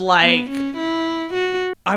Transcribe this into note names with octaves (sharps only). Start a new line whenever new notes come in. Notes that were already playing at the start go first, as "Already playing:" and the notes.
B3
C#4
E4
F#4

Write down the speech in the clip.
like, I